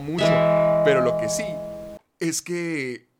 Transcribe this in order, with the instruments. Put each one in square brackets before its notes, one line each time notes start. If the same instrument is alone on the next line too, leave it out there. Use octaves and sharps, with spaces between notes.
[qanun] E3 G#3 E5